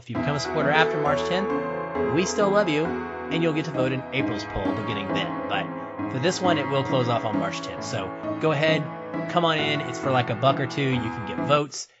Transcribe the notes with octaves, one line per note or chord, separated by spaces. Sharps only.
E2 E4
F#4
E3
A4
E2 C#5
C#3 C5
E2 G#4
E3
E2 F#4
C#3
E3 D#4
G#2
G#2 C#4
E3 C4
E3
G#2
G#2 C#4
E3
E3 C#4
A2
A2 D#4
E3
E3 E4
A2 F#4
A2
E3
E2
E3